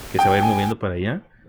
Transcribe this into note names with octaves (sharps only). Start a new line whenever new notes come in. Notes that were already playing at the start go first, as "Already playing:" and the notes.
G5
G#5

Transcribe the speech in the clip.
se va a ir moviendo para allá.